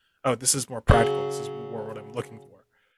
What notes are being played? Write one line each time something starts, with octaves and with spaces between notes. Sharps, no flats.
C#3 F#3 G#4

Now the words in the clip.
"Oh, this is more practical. This is more what I'm looking for."